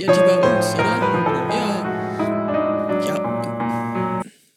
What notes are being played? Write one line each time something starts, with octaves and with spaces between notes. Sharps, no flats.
F3 C#5
A2 C5
F3 A#4
B4
F3
A4
G#3 G#4
A2 F#4
G#3 E4
D4
G#3 D#4
F#3 D4
A#2
A#2
F#3